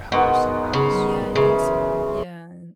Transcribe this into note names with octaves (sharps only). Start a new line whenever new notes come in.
B2 D#3 G#3 B3 F#4
C#3
F#2 C#3 E3 G#3